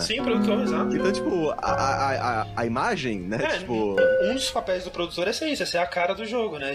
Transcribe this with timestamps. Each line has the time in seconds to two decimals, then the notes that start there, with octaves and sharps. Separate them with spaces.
0.19 B2
0.32 G#3
0.67 F#4
0.99 C5
1.67 G#2 F3 C#5 F5 G#5 C#6 F6
3.98 C5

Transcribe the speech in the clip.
Sim, produtor, exato. Então, tipo, a, a, a, imagem, né? É, tipo. um dos papéis do produtor é ser isso, é ser a cara do jogo, né?